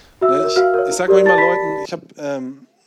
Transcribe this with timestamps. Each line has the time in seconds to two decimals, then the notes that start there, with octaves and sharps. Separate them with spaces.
0.21 F#4 E5 E6
0.39 A#4 C#5
0.56 F#4 F5 F6
0.74 A#4 C#5
0.91 E4
1.08 G4 A#4 D5
1.25 E4 A5 A6
1.38 B5 B6